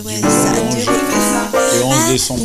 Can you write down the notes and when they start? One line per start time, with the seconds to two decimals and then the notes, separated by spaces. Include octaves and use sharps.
0.23 D3 G3 D4 F4 A4
0.56 A3
0.87 C#4 D4 F#4 D5
1.12 G#3 B3 D#4
1.53 C4 A#4 C5 D5 F5